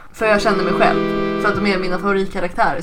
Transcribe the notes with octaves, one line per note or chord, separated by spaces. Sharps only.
E3 G#3 G4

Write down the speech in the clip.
För jag känner mig själv. För att de är mina favoritkaraktärer.